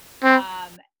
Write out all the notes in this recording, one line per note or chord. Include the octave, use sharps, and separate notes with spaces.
C4